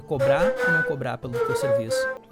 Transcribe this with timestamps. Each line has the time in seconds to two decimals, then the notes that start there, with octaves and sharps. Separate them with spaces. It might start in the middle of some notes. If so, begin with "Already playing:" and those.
0.20 C#5
0.39 C5
0.58 B4
1.33 A#4
1.40 A4
1.48 A#4
1.61 C#5
1.89 C5